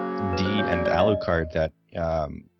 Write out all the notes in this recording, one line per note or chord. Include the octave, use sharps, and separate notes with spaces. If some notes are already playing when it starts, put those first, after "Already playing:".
Already playing: C#3 F#3 A#3 C#4 F#4 C5
B4
C5
C#5
D5
D5
D#5